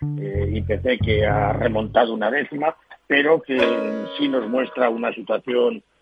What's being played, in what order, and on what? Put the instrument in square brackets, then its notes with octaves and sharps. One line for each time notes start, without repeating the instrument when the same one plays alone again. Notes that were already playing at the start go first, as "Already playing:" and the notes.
[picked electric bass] D3
F1
F#1 D#2 G#2
G#1 C#3
[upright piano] C#4 A#4 B4 C#5 D#5